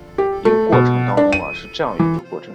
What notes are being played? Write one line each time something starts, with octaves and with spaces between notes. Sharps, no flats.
G4
A3
B2
D4
D#7
E3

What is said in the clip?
一个过程当中啊，是这样一个过程。